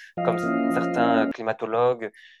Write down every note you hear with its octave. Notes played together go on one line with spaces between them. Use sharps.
F3 D#5 F5
A#3 C#4 E4
F3
A#3 C#4 E4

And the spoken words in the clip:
comme certains climatologues